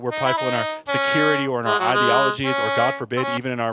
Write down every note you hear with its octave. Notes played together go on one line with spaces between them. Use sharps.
D#4
E4
D#4
C#4
G#3
F#3
G#3
C#4
C4
C#4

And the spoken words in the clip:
We're prideful in our security or in our ideologies, or God forbid, even in our